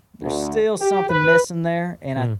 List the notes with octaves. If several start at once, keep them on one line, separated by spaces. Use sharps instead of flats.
D2
G4
B4